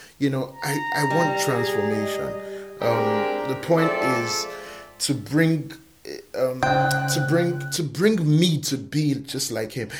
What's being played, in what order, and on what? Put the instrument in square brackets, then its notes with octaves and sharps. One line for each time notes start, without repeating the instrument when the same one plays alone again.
[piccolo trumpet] A#5
[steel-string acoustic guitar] G3
[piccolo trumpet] G#4
D#5
[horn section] G#3 C4 D4 G4 A#4
F3 G#3 C4 A4 D5 E5
[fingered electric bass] C#3 [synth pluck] C5 [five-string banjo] G5 [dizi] F#6